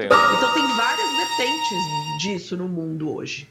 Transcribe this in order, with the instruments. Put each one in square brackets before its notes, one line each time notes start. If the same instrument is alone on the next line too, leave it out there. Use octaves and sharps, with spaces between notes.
[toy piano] B4 D6 [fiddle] A#5 [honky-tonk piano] D#6 F6 A#6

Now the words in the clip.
Entendo. Então tem várias vertentes disso no mundo hoje.